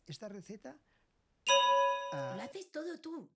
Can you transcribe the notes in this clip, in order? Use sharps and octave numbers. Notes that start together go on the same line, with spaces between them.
C#5 B5 D#7 F7